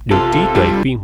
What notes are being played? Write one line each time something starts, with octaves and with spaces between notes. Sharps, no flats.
C3 F4 A4
F4 A4
G3 D4 F4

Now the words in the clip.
được trí tuệ viên